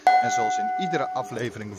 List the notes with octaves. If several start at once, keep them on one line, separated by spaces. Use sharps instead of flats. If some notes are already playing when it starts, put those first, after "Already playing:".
F#5